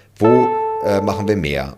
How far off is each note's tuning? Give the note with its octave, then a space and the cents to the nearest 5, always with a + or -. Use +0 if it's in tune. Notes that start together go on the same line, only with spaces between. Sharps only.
A4 +0